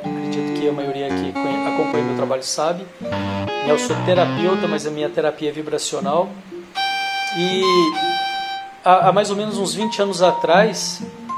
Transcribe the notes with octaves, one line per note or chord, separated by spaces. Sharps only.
D3
F#2
C#4
B2
G2
G#4
B3
B1
C3
G#3
G5
C6
G5